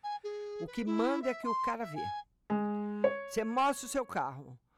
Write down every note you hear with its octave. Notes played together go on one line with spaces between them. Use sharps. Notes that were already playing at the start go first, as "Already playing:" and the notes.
G#5
G#4
B4
E4
E5
C6
E5
G#5
G#3
C#5